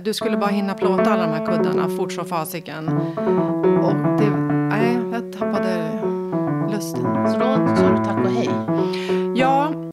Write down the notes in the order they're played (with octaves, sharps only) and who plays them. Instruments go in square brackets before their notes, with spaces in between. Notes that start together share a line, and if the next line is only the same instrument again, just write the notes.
[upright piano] A3
F#3
A3
A3
F#3
F#3
D3
E3
A3
F#3
E3
E3
F#3
E3
D3
E3
D3
D3
D3
F#3
A3
A3
F#3
E3
D3
E3
B2
A2
A2
A3
A3
E3
A2
F#2
A2
B2
A2
E3
F#3
F#3
E3